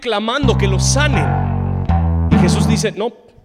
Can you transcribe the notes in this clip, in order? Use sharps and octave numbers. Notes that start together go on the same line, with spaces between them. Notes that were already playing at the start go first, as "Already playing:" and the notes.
C2
F#1
E2
E2 D#3 G3 A3